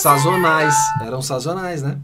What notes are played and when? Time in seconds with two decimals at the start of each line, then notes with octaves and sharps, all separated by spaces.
0.06 A4 A#4 C6
0.60 A5 E6 F#6 G6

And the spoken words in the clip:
Sazonais, eram sazonais, né?